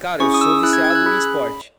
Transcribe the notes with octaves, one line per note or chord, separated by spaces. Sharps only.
C#4 E4 G#4 C#6
D#6
E6
C#4 E4 G#4 F#6
G#6
G#6
E6
F#6
C#4 G#4 B5